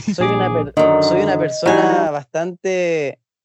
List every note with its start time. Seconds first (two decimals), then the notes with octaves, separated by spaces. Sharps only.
0.20 A#1 G#4 D6
0.77 F#2 D3 D#3 D#5
1.66 E3 G3 D#4 F#4 G#5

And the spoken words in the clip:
soy una, per- soy una persona bastante